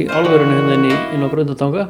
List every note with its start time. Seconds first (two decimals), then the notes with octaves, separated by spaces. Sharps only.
0.08 A#2 F4 C5 F#5
0.25 D#3 E3 F#4
0.90 A#3 E4 D#5 F5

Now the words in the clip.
álverinu hérna inn, inn á Grundatanga